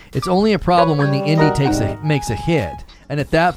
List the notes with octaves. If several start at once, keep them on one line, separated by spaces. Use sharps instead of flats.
D6
B4 C#5
G3 C#6 G6 G#6
F#4 A#4 D#5
G#2 C3 G3 G#3 D#4 F#5
G#5